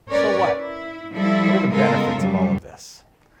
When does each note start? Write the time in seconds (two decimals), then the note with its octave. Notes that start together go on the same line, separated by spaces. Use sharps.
0.10 C#4 A#4 B4 C#5 D5
0.55 E4
1.11 F3 G3 E4 A4
1.71 C#3 G#3 B3 F4 A4 A#4
2.15 F#2 C#3 G3 A3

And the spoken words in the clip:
So, what? What are the benefits of all of this?